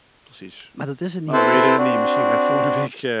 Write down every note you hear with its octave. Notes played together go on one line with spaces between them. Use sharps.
C4 E4 A4 B4 C5
C4 D4 F#4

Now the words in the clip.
Precies. maar dat is het niet. Maar we weten het niet. Misschien gaat volgende week eh,